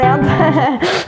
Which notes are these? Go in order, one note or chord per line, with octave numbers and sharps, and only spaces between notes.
C3 E3 G4
D3 G3
C3
D3 G3